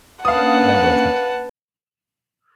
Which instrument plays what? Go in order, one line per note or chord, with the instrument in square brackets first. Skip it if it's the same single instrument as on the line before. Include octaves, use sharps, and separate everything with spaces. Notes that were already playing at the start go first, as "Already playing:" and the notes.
[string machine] A#3 C#4 D4 [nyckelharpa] B4 A5 [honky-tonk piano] F5 D#6 [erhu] F#5